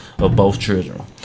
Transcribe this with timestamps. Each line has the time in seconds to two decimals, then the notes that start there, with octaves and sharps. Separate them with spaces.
0.19 E3
0.25 A#2
0.32 F#2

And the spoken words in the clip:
of both children.